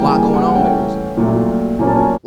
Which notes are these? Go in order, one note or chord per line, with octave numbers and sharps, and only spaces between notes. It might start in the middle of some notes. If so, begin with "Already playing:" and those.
Already playing: C#3 E3 G3 A#3 G5
G#5
F#5
E3 A3 C#4 G5
A#2 F#3 A3
A#2 F#3 A#3 C#4 G#5
A5
G#5